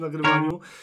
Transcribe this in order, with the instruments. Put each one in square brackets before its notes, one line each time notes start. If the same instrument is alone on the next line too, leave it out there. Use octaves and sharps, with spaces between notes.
[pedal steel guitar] D#3 A#4 C#5